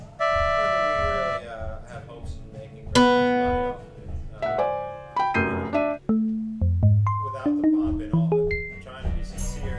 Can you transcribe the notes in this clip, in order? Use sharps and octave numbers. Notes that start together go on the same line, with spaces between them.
D5 E5
B3
E5 F#5
C5 D5 G#5
G5 B5
F1 F#2 G6 C7 D#7
D4 D5 E5 D#7
A3
F2
G#2
C6
D4
D#4
E3
G#4
C7